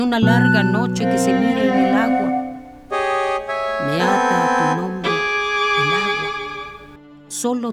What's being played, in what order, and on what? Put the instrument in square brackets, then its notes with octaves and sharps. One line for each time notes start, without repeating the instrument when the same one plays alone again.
[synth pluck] B2 F#3 B3 [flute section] A5 F#6
[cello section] C4 [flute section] A#4 F5
[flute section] D5 F5 F#5
[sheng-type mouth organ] G4 G#4 C#5 D#5
C#5 E5 G#5
B3 C4 A4 G#5 G6
[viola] G#4 D6